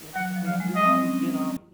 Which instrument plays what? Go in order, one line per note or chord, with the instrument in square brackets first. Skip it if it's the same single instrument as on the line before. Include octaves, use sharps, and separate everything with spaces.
[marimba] F#3 [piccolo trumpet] F#5
[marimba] F#3
F3
[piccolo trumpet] F5
[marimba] G#3
[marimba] G#3 [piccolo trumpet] D#5
[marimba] C4
C4
C#4